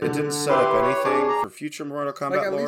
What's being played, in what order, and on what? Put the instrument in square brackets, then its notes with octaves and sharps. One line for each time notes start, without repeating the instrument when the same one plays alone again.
[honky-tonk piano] D3
[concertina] E4 G4 C6 [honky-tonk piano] B4
[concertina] C#5
[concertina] D4 [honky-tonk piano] G#4 D6
[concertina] A#5